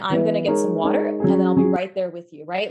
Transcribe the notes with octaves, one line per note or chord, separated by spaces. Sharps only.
E3 B3 E4
G#3 D#4 A#4 C#5
G#3 D#4 A#4 C#5
F#3 C#4 G#4
F#3 C#4 G#4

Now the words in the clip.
I'm going to get some water and then I'll be right there with you, right?